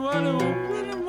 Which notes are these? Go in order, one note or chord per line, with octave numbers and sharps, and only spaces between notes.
E3 C#4
B2 F3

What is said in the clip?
var ya o benim